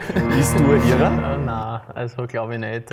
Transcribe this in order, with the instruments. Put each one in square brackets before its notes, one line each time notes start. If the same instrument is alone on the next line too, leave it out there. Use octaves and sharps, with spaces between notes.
[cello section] D#2 A#2